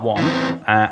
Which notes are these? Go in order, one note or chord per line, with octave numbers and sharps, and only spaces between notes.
E3 B3 C4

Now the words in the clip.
one. Uh,